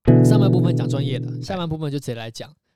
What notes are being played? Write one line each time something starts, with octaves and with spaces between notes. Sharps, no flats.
B2 D3 E3